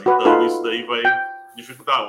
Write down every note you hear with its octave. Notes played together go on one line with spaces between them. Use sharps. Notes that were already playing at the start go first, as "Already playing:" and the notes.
F#4 B4
D#4 F4 A4 B4
G5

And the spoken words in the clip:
Então, isso daí vai dificultar.